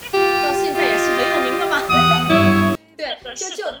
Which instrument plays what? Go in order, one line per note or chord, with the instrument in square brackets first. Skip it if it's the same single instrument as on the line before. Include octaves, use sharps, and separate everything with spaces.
[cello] F4 [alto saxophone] G4
[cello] F4 [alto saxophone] G4 [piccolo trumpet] D#5
[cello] E2 F#5 [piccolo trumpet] D#6
[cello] G2 G3 [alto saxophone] E4 [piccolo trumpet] C#5